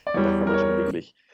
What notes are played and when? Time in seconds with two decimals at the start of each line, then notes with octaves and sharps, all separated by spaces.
0.07 D5
0.14 E2 E3 G3 C#5
0.47 A#4
0.54 C#5
0.62 A#4